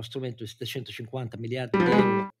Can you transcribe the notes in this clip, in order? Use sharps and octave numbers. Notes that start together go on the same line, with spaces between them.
G3
F3
B3
G#3
G3